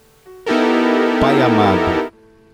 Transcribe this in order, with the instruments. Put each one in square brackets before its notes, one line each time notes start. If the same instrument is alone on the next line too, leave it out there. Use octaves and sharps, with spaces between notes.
[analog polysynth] B3 D#4 E4 G4 A4 A#4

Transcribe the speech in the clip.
Pai amado,